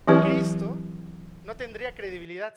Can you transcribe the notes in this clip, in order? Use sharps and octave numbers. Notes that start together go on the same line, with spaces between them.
E3 F#3 C4 E4 G4 B4